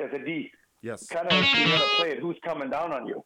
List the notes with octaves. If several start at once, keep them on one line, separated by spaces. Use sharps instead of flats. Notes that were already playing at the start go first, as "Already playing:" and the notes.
F#3
C#4
A#3
E3
G#4